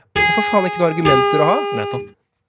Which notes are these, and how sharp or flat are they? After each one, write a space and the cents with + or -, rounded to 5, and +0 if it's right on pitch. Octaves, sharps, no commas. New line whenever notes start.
G#4 -10
G#4 -45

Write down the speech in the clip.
Det er for faen ikke noen argumenter å ha. Nettopp.